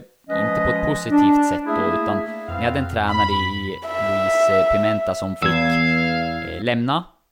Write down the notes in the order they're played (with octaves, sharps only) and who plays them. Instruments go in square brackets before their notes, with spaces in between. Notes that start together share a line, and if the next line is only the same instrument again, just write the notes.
[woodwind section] F3 G#3 C#4 B4 D#5
D4
A3 A#3 E4 G#4 E5
[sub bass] F2 [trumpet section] B3 C4 F5
[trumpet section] B5
[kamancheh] E5
[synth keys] E2 [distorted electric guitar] F5 [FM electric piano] E6 G#6